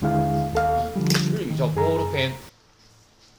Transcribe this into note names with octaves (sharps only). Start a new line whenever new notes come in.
D#2 D3 G#3 E4 G#4 F5
D#2 A4 F5
D3 F3 G3
D#3
F#2 G#4 A#5